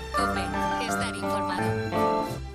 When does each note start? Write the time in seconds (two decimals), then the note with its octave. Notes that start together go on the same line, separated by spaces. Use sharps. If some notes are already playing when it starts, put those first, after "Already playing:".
0.14 D5
0.19 G2 F5
0.36 G5
0.54 G3 D4 A5
0.71 G5
0.88 G2 F5
1.23 G3 D4
1.52 A5
1.58 A2 G5
1.92 F3 A3 D4